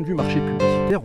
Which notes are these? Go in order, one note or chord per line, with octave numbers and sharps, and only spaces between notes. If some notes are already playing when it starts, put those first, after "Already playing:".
Already playing: A4
G2 D3 G3
G2 D3 G3 C5